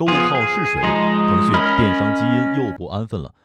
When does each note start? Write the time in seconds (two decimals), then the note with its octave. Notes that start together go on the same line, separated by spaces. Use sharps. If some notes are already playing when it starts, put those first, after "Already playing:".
0.08 F3 B3 F4 G#4
0.35 G#4
0.83 F3 G#3 D#4
1.54 C#4 A#4 D#5 B5 F6